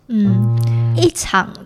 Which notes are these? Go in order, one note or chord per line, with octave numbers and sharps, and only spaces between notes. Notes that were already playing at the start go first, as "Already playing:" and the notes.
A#2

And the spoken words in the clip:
嗯，一场